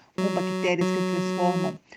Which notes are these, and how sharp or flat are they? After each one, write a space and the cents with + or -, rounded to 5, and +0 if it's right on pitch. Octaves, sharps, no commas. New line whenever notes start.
F#3 +10
F#3 +0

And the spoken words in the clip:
com bactérias que transformam